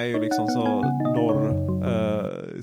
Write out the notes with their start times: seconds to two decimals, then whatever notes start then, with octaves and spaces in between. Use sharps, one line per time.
0.14 D#4 C#5
0.31 D#4 F#5
0.48 B3 F#5
0.66 B3 G#5
0.83 C#3 F#5
1.00 D#4
1.05 D#5
1.17 D#4
1.29 C#5
1.35 C#3
1.52 F#2
1.69 F#3
1.86 F#3